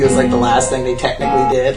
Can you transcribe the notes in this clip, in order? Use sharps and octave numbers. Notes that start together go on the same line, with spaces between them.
F#2 A#2 G#3 B3
C5 A#5
A#3 C#4 A4 G#5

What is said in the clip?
It was like the last thing they technically did.